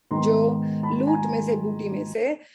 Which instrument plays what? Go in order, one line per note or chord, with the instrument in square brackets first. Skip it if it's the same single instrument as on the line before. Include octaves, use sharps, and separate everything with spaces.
[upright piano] G#2 D#3 G#3 B3 A#5 C6
A5 B5
G#5 A#5